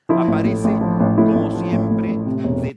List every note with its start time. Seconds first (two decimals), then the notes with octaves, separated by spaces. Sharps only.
0.09 F3 E4
0.28 A1
0.45 A2
0.64 A1
0.81 F3
1.00 A1
1.18 A2 E4
1.35 A1
1.54 F3
1.72 A1
1.90 A2
2.08 A1
2.26 C3
2.44 E1